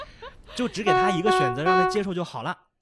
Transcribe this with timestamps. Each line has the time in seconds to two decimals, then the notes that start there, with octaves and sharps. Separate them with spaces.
0.87 F#4
1.26 F#4
1.66 F#4